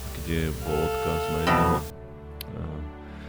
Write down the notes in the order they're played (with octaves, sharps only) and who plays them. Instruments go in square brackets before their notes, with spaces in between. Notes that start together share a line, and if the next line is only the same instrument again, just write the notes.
[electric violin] A4 F5
[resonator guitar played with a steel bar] F2 B2 E3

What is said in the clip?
kde bol odkaz na jedného eh,